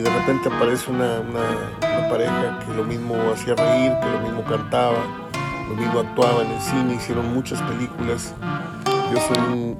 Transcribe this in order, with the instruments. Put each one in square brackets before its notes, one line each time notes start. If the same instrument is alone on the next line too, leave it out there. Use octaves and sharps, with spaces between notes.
[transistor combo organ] F#3 [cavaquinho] F4
[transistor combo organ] A#3 D#4 G#4
F#3
A#3 D#4 G#4
[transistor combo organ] D#3 [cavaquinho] E4
[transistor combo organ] F#3 B3
D#3
F#3
B3
[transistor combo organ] D3 [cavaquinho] E4
[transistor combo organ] G3 B3
D3
G3 B3
[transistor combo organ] C#3 [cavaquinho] F4
[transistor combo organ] F3 A3
[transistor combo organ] C#3 [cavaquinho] G4
[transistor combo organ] F3 A3
F2
D3 F3
F2
D3 F3
[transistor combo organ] C#3 [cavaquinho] G4
[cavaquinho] D#4
[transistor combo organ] F3 A#3 C#4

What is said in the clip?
de repente aparece una, una pareja que lo mismo hacía reír, que lo mismo cantaba, lo mismo actuaba en el cine, hicieron muchas películas. Yo soy un